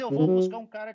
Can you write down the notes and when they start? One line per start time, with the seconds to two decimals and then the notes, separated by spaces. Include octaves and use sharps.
0.10 C#3
0.18 D#3
0.27 F#3